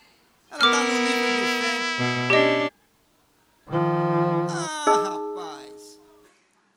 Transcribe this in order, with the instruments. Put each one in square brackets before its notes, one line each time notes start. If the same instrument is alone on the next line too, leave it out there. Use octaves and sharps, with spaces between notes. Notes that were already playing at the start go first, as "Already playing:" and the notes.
[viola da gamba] B3 A#4 [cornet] E4 [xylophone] D6 F6
[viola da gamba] B2
[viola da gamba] C#4 D4 [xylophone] G4 D#5
[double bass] D#3 F3
[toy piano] D#4 G#4 D#5 A5 E6